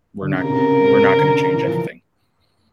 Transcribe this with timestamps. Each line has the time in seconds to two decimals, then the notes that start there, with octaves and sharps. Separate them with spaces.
0.22 D3
0.32 C#3
0.42 C3 A#4
0.50 C#3
0.56 C3
0.71 C#3
0.84 C3
1.17 D3
1.35 C#3
1.54 E3
1.67 F3